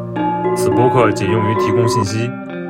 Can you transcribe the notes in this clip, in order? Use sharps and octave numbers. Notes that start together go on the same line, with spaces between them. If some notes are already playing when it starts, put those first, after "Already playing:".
D#4
F#4
D#4
D#4
F4
F#4
F4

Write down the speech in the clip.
此播客仅用于提供信息，